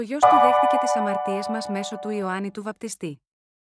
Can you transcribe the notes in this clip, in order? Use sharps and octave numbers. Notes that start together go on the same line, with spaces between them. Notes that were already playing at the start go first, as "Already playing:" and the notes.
D5 F#5 G#5 B5 D6